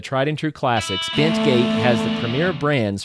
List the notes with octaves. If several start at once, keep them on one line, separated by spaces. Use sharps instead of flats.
E4
E2 D3 A3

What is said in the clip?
tried and true classics, Bentgate has the premier brands